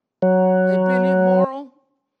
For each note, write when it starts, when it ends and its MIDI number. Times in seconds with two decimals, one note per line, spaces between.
0.22 1.44 54